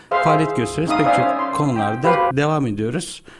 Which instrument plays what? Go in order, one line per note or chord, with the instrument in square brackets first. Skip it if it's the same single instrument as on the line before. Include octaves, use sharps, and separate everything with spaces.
[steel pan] G#4 C5 E5 F5 C6
C#4 D#4 E5 F5 D#6
C#4 C5 D5 E5 F5 G#5
C6
G5
F#4 G4 B4 C5 F5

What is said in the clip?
faaliyet gösteriyoruz. Pek çok konularda devam ediyoruz.